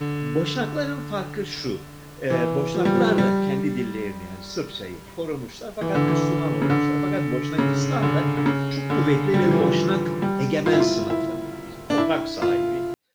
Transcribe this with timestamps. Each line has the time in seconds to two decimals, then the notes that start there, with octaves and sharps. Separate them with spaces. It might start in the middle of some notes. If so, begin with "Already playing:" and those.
Already playing: D3
2.30 E3
2.74 F3
2.85 G3
2.95 F3
3.18 G3
5.81 E3
5.95 D3
6.08 E3
6.62 C#3
6.70 D3
7.58 C#3
8.02 D3
8.37 D3
8.46 C#3
8.90 D3
9.34 G3
9.42 F3
9.51 E3
9.58 F3
10.22 G3
10.66 F4
10.73 E4
10.80 F4
11.10 E4
11.90 D4
11.98 E4
12.42 F4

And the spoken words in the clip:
Boşnakların farkı şu, e, Boşnaklar da kendi dillerini yani Sırpçayı korumuşlar fakat Müslüman olmuşlar. Fakat Boşnakistan'da çok kuvvetli bir Boşnak egemen sınıfı, bir toprak sahibi,